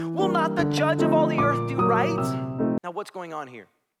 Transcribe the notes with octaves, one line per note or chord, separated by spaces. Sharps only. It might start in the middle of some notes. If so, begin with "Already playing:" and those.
Already playing: E3
G3 A#3 D4
D3
F3 A3 C4 D#4
A#2 D6
F#3 A#3 D#6
C3 E6
F3 A3 C4 D#4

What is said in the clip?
Will not the judge of all the earth do right? Now, what's going on here?